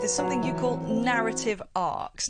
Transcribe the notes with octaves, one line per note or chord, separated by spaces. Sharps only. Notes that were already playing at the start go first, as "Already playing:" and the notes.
Already playing: F#3 B4
F#3
E3
C4
C4
F#4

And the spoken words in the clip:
There's something you call narrative arcs.